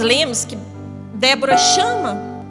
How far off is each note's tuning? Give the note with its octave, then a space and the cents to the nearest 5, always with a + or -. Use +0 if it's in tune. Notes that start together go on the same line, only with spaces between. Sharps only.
A4 +0 F#5 -35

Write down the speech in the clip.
lemos que Débora chama